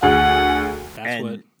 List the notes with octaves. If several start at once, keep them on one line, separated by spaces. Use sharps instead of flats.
D2 G#4 F#5